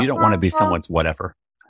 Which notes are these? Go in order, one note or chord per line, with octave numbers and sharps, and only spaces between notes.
E4
D#4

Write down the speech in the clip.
you don't want to be someone's whatever.